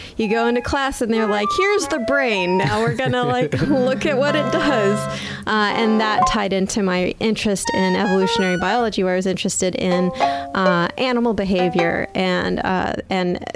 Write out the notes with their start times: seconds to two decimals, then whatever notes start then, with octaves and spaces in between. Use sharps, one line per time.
0.23 G#5
1.12 G#4
1.42 D6
1.80 C#4
1.96 E5
2.35 A#5
3.63 C#3 G3 G#3 G6
4.27 C5 E5
5.70 C#4 F#4 G4 C5
6.18 C#5 F#5 C6
7.65 A#5
8.04 G#5
8.21 A#4
8.38 F#6
8.60 F#5
9.91 C4
10.20 C#4 F5 G#5
10.66 D5
11.59 B3
11.79 G4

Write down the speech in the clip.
you go into class and they're like here's the brain. Now we're gonna like look at what it does. Uh, and that tied into my interest in evolutionary biology where i was interested in uh, animal behavior and uh, and